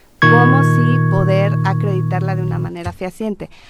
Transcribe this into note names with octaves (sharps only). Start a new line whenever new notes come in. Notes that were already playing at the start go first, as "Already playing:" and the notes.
A#2 D#3 C#6 G#6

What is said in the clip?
cómo sí poder acreditarla de una manera fehaciente.